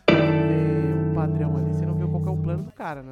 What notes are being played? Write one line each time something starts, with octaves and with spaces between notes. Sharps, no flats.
F#2 D#3 A3 E4 A4 D5